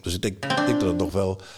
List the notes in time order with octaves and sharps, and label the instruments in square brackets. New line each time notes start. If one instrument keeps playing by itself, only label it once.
[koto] C#3
C4
D4